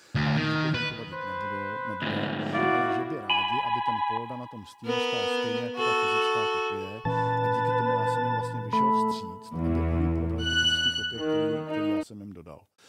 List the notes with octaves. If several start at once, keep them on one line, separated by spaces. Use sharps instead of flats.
D2
D#3
B4
B4 C5
D2 G#2
E4 F#4 D5 F5
G#5 B5
B3 A#4
F#4 A4
A#2 E3 C#4 B4 A5
A3 B5
E2
F#6
D#3
D#4